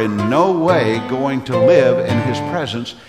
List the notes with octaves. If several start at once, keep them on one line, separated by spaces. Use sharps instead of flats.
E4 F4
A#2 C4 A4
B3
A#2 F3 C5
G#2 D3 D4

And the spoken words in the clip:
in no way going to live in his presence